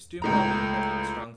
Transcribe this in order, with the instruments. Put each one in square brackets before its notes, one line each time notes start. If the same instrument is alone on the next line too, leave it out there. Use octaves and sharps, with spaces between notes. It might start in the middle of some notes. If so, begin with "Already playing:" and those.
[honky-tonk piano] C#2 A2 A#5